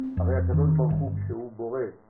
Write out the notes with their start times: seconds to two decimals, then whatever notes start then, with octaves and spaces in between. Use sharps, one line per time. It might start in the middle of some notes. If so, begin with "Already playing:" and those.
Already playing: C4
0.17 F2
0.53 D#3
0.90 G1